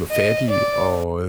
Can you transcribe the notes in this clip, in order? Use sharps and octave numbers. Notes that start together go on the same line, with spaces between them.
D#5
D5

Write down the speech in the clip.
var fattige, og,